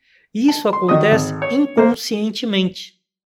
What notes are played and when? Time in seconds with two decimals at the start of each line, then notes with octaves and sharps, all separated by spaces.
0.48 A5
0.73 C6
0.89 D#3 F#4 D5 D#5 D#6
1.11 G#1
1.42 C#5
1.77 A#3 C5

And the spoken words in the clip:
E Isso acontece inconscientemente.